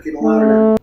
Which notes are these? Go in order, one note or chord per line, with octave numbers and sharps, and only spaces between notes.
A3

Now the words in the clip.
que no hablan